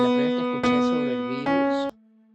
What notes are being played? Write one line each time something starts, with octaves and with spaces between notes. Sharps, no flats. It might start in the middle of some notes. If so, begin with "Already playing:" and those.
Already playing: B3
B3
C#4